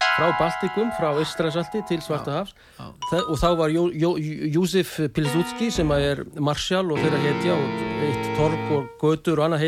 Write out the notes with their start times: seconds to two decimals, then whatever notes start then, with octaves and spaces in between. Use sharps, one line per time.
0.01 E5 F#5 G#5 B5 C6 F6
3.02 B5
3.19 D#6
3.45 E6
5.25 B3 A#4 B4 A#6
5.75 A1 D#2 D3
6.97 A2 C#3 F3 A#4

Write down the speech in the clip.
Frá Baltikum, frá Ístrasalti til Svartahafs og þá var Jó, Jó, Júsif Pilsudski sem er marsjál og þeirra hetja og eitt torg og götur og annað